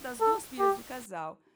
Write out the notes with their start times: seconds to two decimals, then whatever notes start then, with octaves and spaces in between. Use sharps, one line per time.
0.21 A4
0.59 G4